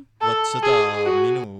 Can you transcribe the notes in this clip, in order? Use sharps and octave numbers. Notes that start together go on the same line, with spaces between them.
A4
G#4
F#4